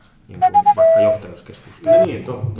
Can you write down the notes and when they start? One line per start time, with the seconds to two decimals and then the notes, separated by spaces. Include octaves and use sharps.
0.42 F#5
0.54 G#5
0.66 G#5
0.78 E5
1.87 E5